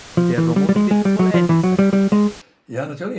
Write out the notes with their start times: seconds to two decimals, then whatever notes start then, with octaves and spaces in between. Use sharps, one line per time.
0.17 F3
0.38 E3
0.56 G3
0.69 G3
0.76 G#3
0.91 G#3
1.05 G3
1.19 F#3
1.34 F3
1.49 E3
1.64 F#3
1.79 G3
1.93 G3
2.12 G#3